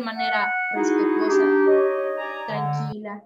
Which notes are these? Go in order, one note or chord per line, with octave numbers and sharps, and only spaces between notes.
F#5
D#4 E4 F#4 G#4
D4 D#4 G4
C#5 D#5
D5 G#5 A#5
D3